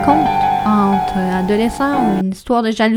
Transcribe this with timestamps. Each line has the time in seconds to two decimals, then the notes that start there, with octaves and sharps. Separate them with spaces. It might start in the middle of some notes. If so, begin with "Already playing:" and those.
Already playing: G2 D3 F#3 A3 F5 G5
0.09 F#5 G#5
0.26 G5 A5
0.43 F#5 G#5
0.92 F#5 G#5
1.93 E3 A3 D4 F4 F#5 G#5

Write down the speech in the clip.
compte entre adolescents ou une histoire de